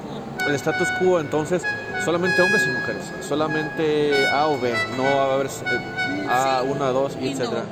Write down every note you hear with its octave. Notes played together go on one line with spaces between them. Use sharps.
F#5
F#5
G#5
F#5
G#5
G#5
F#5
E5
F#5
F#5
F#5
G#5